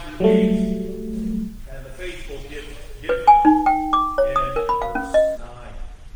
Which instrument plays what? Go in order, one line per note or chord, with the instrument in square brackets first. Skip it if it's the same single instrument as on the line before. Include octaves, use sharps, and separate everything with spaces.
[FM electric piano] F#3 G3 A3
[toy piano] B4
G#5
D#4
G5
D6
C#5
D#6
A#4
B5
F5
C#4
D#5